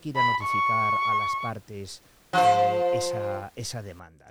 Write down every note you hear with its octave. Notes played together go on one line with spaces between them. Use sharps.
B5
C#6
F3 C5